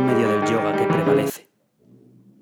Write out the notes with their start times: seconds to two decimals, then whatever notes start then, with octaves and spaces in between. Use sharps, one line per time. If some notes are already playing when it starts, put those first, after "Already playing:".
Already playing: G3
0.09 G#2
0.26 G#2
0.42 D#3
0.57 D#3
0.73 G3
0.90 E3
1.06 C#3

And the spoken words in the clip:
medio del yoga que prevalece.